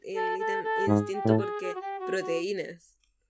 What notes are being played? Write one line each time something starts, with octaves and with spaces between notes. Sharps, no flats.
A4
A4
A4
G#2 G#4
G4
A2 A4
G#4
G#4
F#4
G4
F#4
F#4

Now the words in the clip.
el ítem instinto porque proteínas.